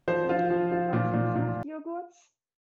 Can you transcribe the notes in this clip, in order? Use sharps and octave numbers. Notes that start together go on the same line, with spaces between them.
F3 C5
F4
F3
F4
A#2
A#2
A#2